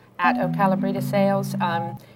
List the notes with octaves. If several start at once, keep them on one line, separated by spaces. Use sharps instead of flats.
B3 F#5
E3
G3
B3
C#3
G3
C#3
G3
B2 G#5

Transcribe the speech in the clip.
at Ocala Breeder Sales. Um,